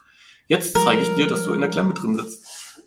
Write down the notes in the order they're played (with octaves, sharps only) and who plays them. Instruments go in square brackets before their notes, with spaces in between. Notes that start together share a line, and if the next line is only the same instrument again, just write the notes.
[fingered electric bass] F3 G3 G#3 [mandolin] A#4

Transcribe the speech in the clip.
jetzt zeige ich dir, dass du in der Klemme drin sitzt.